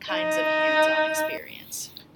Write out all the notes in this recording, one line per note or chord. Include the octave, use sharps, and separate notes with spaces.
D#4